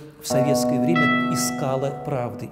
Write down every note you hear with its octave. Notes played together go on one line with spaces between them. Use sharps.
B2
E5